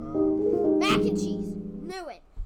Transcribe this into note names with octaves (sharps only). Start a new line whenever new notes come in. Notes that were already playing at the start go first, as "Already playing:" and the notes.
Already playing: G#2 D#3 A#3
D#4 G4
G#4
A#4
F4 G#4
D#4 G4
G2 F3 G#3